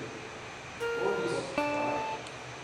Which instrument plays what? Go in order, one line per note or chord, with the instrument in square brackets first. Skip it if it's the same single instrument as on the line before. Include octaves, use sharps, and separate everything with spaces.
[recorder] A#4
[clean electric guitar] D4 [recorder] A5